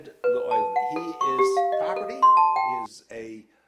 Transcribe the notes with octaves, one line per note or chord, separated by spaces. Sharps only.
B4
A5
F#5
A4
C#6
G4
F5
D#5
A4
C6
A5
G5